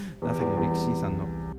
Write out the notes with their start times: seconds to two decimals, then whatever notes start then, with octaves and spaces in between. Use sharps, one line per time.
0.22 E2
0.40 E2
0.57 E2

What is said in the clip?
長崎の歴史遺産の